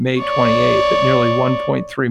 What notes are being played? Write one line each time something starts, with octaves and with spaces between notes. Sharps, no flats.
C#5 D5